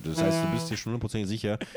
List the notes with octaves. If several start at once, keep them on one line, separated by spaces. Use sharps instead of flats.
E3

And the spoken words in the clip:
Das heißt, du bist dir schon hundertprozentig sicher,